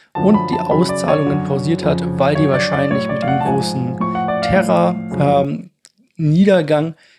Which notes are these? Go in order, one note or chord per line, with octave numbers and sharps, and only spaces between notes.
F#2 D3 F3 A5
B5
A5
F#2 C#3 F#3 B5
D5
C#5
F#2 D3 F#3
F2 C#3 F3
F#2 D3 F#3 C#5
D5
D5
A2 F#3 C#5
D5
F5
F#5
A5
G#2 F3 G#5
A2 F3 C#6
F#5
D5
F5
A2 F3
F#2 C#3 F3